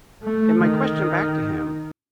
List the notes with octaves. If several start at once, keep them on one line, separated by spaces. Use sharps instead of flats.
A3
D#3